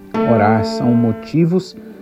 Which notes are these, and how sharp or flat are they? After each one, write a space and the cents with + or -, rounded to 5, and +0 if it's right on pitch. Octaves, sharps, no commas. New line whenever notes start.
A3 +30 A4 +0